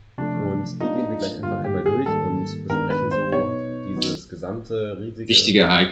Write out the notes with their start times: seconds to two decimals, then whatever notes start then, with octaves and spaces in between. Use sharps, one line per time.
0.18 C3 F3 A3 D4
0.80 F#3 A3 D4 D#4 F4 A4
1.43 G2 D3 G3 A#3 F4
1.64 G4
1.86 G#4
2.06 G#2 D#3 G3 A#3 A4
2.70 G2 D#3 G#3 B3 D4 A#4
2.90 B4
3.11 C5
3.32 B2 F#3 B3 D#4 C#5
3.95 D#3 F#3 B3 D#4